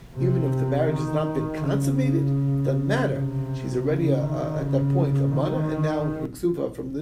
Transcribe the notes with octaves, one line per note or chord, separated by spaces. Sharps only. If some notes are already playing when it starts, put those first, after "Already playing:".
C3
D#3
C#3
C3
C#3
D#3
C#3
D#3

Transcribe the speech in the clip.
even if the marriage has not been consummated, doesn't matter. She's already a, a, at that point a mana, and now her ksufa from the